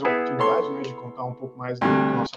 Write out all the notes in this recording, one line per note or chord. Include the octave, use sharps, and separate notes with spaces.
B3 E4 G#4
A4 C#5 C6
D2 G2 C3